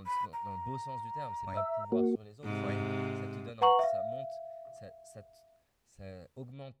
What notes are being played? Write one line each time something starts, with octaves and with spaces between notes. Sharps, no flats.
B5
A#5
E5
A#3 F#4
G#2 C3
B4 F#5 A#5 C#6 F#7
E5 F5